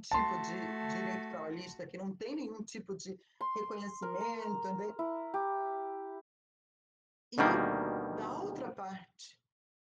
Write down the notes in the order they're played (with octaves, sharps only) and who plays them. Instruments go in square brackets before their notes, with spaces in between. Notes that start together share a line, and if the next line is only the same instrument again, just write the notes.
[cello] A3 F#4 [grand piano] A5 C6
[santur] C6
A#4
A#5
E4
G4
[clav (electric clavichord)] D2 B2 D#3 G3 A#3